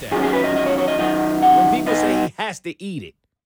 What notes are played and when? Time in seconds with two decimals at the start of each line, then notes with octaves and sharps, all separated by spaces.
0.11 D#3 G#4
0.15 F#3 C#4
0.23 G#4
0.33 B4
0.44 D#5
0.56 D#5
0.66 C#5
0.78 C#5
0.88 D#5
0.99 D#3 F#3 D#4 D#5
1.42 F#5
1.86 B2 B3 D#4 D#5